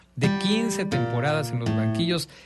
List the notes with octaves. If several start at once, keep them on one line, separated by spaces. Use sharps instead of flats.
G3
A#2
A2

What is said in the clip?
de 15 temporadas en los banquillos